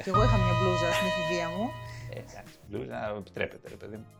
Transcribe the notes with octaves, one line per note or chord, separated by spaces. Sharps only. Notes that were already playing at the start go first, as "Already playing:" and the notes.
G1 A#2 D#5 B5 D#6